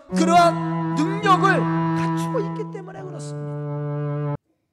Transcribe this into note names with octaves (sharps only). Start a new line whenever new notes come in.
F#3
E3
E3
D3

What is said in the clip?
그러한 능력을 갖추고 있기 때문에 그렇습니다.